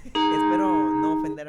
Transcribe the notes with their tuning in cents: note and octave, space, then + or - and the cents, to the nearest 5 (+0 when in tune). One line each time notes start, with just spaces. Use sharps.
D#4 +0 G#4 -25 A#5 +0